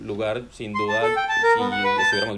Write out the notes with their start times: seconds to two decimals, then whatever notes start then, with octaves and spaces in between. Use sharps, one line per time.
0.75 C6
0.88 A5
1.02 A4
1.16 G5
1.29 A5
1.43 A#4
1.58 B3
1.72 F#5
1.84 B4
1.98 A5
2.12 G6